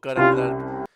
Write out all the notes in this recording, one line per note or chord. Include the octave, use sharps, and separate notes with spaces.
C2 C3 G3 C#4 F4 G4